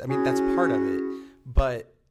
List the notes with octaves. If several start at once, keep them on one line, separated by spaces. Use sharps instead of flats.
C#4 E4 F#4 G#4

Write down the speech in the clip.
I mean, that's part of it, but